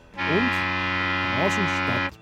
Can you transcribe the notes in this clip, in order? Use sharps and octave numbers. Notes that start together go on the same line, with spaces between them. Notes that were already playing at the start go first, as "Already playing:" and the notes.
F#2 F#3 C#4 F4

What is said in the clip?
und Branchen statt